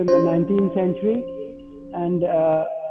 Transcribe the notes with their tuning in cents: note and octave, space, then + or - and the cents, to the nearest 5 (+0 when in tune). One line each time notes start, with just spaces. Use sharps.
F3 +0 C#4 +35 C5 +15